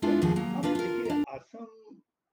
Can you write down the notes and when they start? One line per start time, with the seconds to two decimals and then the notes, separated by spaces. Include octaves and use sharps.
0.02 G#3 B3 D4 E4 F4
0.22 D#2 G#2 F3 G#4 F#5
0.36 F#3 A#3 A#5
0.63 A#3 D4 F4 B4
0.75 F4 A#4
1.05 D4 A#5